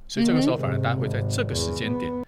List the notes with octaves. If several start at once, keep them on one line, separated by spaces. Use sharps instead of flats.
D#3
G#2 C3
G#1
E2
B3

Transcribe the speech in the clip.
所以这个时候反而大家会在这个时间点